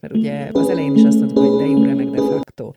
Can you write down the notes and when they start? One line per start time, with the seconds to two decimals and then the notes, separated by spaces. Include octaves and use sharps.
0.15 A3
0.55 C#4 G#4 B4
0.96 A3
1.36 C#4 G#4 B4
1.77 A3
2.17 C#4 G#4 B4